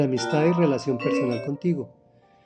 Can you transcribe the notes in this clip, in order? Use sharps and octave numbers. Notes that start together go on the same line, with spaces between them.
A#3 F4 F#4 A#4 G5 A5
E5 A#5 B5 D6 D#6
C4
C4 C#4 A#4 B4
B3 C4 C#5 D5
G4 C#5 E5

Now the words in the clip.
amistad y relación personal contigo.